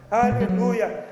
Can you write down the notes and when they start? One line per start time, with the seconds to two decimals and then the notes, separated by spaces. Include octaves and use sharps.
0.23 G#3
0.32 A#2
0.40 G3
0.49 F#3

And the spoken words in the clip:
Aleluia!